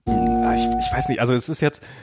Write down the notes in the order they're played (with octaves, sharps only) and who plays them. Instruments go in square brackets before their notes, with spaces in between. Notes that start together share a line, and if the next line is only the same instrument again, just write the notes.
[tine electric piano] G#1 [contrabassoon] A#2 [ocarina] F#5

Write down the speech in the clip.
Ah, ich, ich weiß nicht, also es ist jetzt,